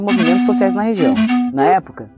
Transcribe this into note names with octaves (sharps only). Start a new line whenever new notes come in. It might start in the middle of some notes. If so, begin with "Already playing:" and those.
B3
A3
B3
C4
A3
B3
G#4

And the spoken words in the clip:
movimentos sociais na região. Na época,